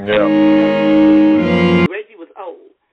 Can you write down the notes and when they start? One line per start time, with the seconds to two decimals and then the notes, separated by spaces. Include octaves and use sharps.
0.12 D#3 G#3 B3 D#4 C#5
1.41 F#2 F3 A#3 F4 B4